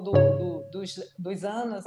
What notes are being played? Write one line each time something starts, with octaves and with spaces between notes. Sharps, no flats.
G#2 C#3 C#5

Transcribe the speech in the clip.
do, do, dos, dos anos